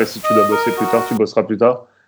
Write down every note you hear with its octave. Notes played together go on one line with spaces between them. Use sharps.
D#5
A#4
F#4